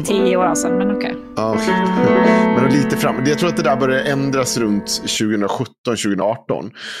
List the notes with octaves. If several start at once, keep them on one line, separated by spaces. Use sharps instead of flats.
A3
B3
D4
B3
A3
F#3
F#3
B3
A3
F#3
A3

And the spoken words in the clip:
Alltså- tio år sedan, men okej. Ja, okej. Men lite fram. Jag tror att det där började ändras runt 2017-2018.